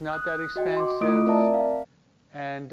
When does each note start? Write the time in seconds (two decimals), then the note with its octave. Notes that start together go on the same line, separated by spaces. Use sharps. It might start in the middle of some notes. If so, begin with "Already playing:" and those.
0.10 D#6 F#6
0.56 F#4 D#5 G5
0.77 C6 D6
1.01 A3 E4 F4 D#5 D#6 D7
1.26 C4 A#4 D5 E5 A5 A#5
1.54 F5